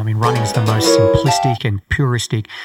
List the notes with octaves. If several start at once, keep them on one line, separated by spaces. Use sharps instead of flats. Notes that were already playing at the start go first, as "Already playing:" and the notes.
B2 G3 A4 G#5
D#2 G3 G#3 B3 C#4 C#5
G2 A#2 B3 D#4
E3 F#3 G3 A#3 B3 D4
F#3 E4 F4 G#4 A#4 C#5
G4 E5 F5 G5 A5